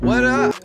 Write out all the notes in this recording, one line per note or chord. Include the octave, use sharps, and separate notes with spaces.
B2
G#4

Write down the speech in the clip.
What up?